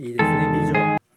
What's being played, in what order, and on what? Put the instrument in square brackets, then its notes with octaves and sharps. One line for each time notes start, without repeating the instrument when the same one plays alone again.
[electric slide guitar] E2 D#3 G#3 A4
D#3 G#3 G#4